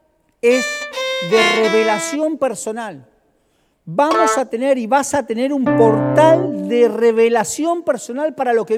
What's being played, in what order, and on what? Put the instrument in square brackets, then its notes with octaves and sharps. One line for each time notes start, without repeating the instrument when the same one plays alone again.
[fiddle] D5
C5
F4 F#4
E4
[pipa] A3 C#6 [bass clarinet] A4
[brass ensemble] C3 [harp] D4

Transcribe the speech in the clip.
es de revelación personal. Vamos a tener y vas a tener un portal de revelación personal para lo que